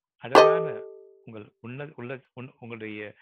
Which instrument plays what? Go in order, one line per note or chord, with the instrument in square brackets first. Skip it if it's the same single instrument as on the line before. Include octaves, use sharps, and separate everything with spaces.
[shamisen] G4 A4 D#5